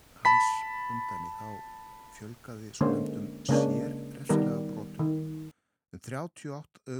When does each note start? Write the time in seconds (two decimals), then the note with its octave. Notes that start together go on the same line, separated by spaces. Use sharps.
0.25 A5 B5 B6
2.81 D3 G#3 A#3 C#4 C5
3.49 C#3 G#3 A#3 C#4 D4
4.29 D#3 G3 B3 A#4
4.99 D#3